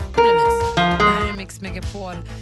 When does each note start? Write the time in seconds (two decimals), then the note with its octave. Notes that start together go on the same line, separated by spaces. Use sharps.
0.18 A#4
0.77 F3
1.00 G#3